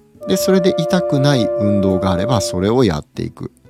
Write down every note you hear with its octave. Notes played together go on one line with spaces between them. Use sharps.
F4 D5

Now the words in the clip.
でそれで痛くない運動があればそれをやっていく。